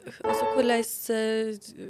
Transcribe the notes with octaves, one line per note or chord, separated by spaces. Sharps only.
A4 C#5 A5